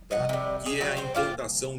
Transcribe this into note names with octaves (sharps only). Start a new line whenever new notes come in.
D#5 F#5
C3 G3
G#4
F#3 G3 F#4
C4 C5
D4 F4 G4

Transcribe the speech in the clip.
tá? Que é a implantação